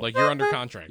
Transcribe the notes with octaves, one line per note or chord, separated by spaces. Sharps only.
C5 D#5
G#4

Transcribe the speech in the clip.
like you're under contract.